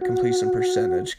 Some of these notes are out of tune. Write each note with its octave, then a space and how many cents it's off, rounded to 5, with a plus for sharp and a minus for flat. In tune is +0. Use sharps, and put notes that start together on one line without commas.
F#4 -15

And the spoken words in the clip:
completion percentage